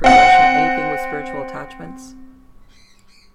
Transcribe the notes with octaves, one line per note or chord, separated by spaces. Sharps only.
C4 F#5